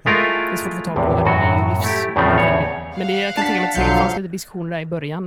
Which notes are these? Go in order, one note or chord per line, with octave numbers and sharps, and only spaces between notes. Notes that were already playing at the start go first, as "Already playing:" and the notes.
G#3 A3 E4 F4 A#4
A#1 E2 A2 C3
F#2 A2 F#3 F#4
A3 E4 G4
E2 A2 C#3 F3 A3 C4
E2 C#5
F5 F#5
D4 A5 B6
B1 D3 F3 F#3 F5 G6 C#7